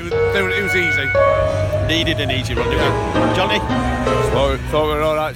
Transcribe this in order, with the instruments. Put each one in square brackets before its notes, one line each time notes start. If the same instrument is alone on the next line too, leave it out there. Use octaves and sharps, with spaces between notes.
[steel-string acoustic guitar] F#2 F#4 [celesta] A#4 [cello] F#5
[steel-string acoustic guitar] E3 D#5 [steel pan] C#5
[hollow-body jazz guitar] A#4 B4
G3 G#3 E4
D#2 A2 F3 D#4 C5 D#5
A2
B3 C4 D#5 F5
G#4 A4 C5 D#5 E5